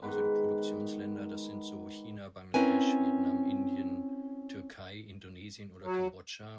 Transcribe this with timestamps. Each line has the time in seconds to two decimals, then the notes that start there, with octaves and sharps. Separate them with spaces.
0.02 G#2 D#3 B3 B4
2.54 C4 C#4 E4 A#4 B4 G#5
5.83 F#3